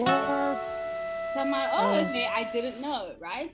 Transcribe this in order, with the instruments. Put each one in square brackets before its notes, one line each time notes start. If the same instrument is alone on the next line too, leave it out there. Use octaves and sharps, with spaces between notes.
[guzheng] F#4 A4 [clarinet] E5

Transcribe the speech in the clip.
what? So I'm like, oh, Uh. okay, I didn't know, right?